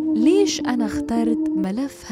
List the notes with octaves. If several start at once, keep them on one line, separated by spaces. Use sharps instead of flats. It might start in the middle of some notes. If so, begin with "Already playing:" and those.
Already playing: D#4
D4
D#4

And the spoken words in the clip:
ليش أنا اخترت ملف